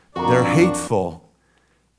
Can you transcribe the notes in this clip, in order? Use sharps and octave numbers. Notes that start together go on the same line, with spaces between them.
F2 D4 F#4 A#4